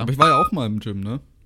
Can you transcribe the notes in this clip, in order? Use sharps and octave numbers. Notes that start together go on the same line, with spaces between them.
D#6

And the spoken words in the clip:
Aber ich war ja auch mal im Gym, ne?